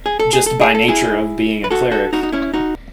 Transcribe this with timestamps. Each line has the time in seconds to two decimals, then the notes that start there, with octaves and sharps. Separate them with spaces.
0.06 G#4
0.20 A4
0.33 G#4
0.46 A4
0.61 G#4
0.75 A4
0.88 E4 G#4
1.64 B4
1.71 F#4 A4
1.91 F#4 A4
2.13 D#4 F#4
2.23 D#4
2.32 C#4 E4
2.54 D#4 F#4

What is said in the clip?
just by nature of being a cleric,